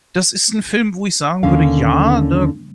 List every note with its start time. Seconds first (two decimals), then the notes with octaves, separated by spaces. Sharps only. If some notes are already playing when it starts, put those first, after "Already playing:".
1.43 D#2 D3 C#4 F5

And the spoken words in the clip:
Das ist ein Film, wo ich sagen würde, ja, da,